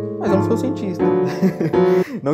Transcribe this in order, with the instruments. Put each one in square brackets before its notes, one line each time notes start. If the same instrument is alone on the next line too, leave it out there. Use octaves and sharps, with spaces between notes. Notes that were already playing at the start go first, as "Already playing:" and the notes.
Already playing: [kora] A2 G#3
G#2 F3 A3 F4
[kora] D3 F3 B3 [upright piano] F#3
[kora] F3 B3 F4 [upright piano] F#3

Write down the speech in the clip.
mas eu não sou cientista. não